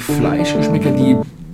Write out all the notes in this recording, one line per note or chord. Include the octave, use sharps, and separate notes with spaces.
D3
D3
D4
A3
G2
D4
A3